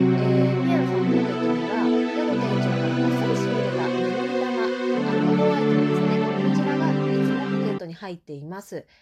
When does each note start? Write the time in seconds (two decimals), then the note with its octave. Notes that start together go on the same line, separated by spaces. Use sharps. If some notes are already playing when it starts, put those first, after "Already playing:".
Already playing: C3 F#3 C4 F#4
0.97 B3 E4 A4
2.28 C3 G3 B3 E4 B4
3.60 B3 F#4 C5
4.90 D3 F#3 A3 D4 A4
6.22 D3 G3 C4 G4